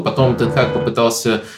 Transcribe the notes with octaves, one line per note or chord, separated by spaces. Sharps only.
E2
D3 B4
E2 B4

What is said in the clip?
Потом Тенхак попытался